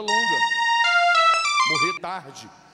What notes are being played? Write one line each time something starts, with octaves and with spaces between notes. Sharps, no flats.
A#5
F5
E5
E6
D6
C6
D6